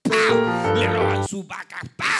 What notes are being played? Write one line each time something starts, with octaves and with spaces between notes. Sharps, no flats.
A3
A#2 G4 A#4
F3
G2 A4
A#4
F3 A4
G2 G4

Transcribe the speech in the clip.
le roban sus vacas,